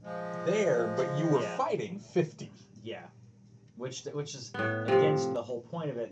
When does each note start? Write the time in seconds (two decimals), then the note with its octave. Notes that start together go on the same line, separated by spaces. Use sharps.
0.03 F3 G#3
4.54 A2 B3
4.88 C3 F3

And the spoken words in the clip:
there but you were Yeah. fighting 50 Yeah, which which is against the whole point of it.